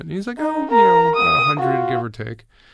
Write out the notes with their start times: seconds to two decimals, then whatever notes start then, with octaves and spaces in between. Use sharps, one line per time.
0.39 D#4
0.71 A#4 A#5
1.16 D#6
1.59 F4 F#4